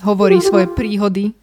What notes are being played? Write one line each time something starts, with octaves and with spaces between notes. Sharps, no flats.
A4
G4
F4
G4
F4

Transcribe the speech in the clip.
hovorí svoje príhody